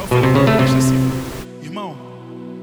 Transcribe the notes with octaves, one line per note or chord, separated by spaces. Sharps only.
B2
C3
C#3
A3
C3